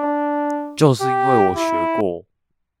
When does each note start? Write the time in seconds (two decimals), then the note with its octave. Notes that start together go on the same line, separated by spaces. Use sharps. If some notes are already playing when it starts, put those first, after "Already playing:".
Already playing: D4
1.01 G4
1.56 E4